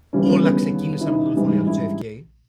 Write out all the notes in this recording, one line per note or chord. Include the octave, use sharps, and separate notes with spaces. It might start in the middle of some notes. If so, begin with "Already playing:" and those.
D#2 C#3 E3 G3 C#4
B3
B3
E4
D#4
G#2 E3 G3
E4